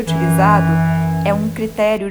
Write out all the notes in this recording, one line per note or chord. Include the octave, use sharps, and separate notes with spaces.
F#2 E3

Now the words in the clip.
utilizado é um critério